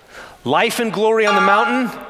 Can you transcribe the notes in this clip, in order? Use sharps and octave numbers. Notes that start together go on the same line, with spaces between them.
G#5 D6 F6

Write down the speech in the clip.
Life and glory on the mountain,